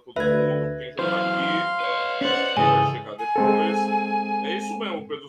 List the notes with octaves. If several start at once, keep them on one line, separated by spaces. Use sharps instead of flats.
D2 B4 E5 G#6
F#2 E3 C5 F5 C6
B4 C#5
C#4 C5 D5 F#5
G#2 C#3 E3 G#4 A4 G#5
G#5
G#3 C4 A4